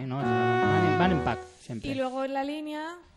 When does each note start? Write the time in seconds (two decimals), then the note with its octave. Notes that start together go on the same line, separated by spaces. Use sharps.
0.22 A#2 F#4
0.62 G#2
1.02 E2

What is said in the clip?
sí, no, es la- van, en, van en pack siempre. Y luego en la línea,